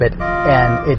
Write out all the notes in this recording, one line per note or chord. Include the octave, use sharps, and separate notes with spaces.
F4 D#5 D6